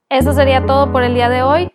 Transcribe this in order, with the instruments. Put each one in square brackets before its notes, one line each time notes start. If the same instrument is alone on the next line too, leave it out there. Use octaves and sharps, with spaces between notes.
[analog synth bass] E2
[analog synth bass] F2 [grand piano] G#3
[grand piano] D4
G#3
B3
[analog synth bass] F#2 [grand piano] D3
[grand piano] C#4
F3